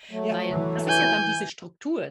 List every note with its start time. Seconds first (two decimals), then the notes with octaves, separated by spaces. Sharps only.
0.11 F#3 A3
0.53 E3
0.88 G#5 G6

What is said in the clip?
ja. weil das ist ja dann diese Struktur.